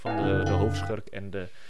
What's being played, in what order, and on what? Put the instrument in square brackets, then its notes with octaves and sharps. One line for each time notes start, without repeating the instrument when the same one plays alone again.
[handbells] C4 E4 B4 [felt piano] F5 F#5 G#5
[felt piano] F#1 D3 F#6
[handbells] A#4 F5 G5
B6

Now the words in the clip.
Van de, de hoofdschurk en de,